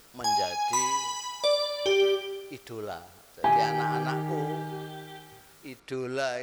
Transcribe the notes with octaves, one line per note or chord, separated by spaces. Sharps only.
G#5
B5
D5
G4
D#3 G4 G#5